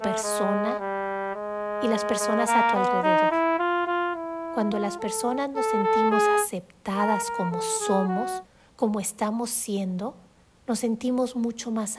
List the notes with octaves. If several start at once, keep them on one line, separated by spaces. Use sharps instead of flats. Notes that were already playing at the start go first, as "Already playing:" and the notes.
Already playing: A3
G#3
G3
G#3
G#3
A#3
B3
D#4
E4
F4
F4
E4
F4
A4
A4
A4
G#4
A#4
A#4
A4
G#4
F#4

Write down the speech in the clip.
persona y las personas a tu alrededor. Cuando las personas nos sentimos aceptadas como somos, como estamos siendo, nos sentimos mucho más